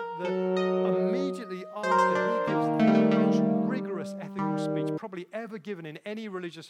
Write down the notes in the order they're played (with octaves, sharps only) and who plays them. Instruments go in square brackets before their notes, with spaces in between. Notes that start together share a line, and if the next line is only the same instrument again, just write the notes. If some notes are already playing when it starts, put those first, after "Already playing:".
Already playing: [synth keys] A#4
[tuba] F#3 [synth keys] A4
[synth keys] D#5
[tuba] F#3 [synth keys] C5
[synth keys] A#4
C5
D4
[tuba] D#3 [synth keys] A#3
[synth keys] A3
G3
A3
G3
[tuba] D#3 [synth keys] G3